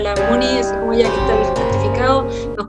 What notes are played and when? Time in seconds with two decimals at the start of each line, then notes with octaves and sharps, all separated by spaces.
0.16 G2 G3 G#3
1.04 C#3 F#3 G4 C5
1.56 C#3 A#3 G#4